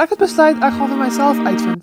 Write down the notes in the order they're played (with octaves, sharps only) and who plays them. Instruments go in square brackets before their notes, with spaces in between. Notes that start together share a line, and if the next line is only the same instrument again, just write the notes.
[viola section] A#3 D#4 G4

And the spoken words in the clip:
ek het besluit ek gaan vir myself uitvind